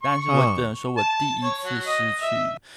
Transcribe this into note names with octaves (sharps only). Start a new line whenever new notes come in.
C#6
A5
C#5
F#3
D#5
E5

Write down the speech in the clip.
但是我只能说，我第一次失去，